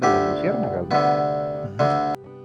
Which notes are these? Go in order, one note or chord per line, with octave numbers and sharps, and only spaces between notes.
D2 D3 G4
D2 D3 B3
D2 D3